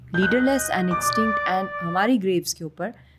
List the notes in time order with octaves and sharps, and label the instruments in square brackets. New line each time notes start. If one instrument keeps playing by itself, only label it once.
[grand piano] G6
[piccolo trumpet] D#5 [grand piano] F#6
[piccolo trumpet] D5 [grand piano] D6
[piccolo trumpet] D5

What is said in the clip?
leaderless and extinct and ہماری گریوس کے اوپر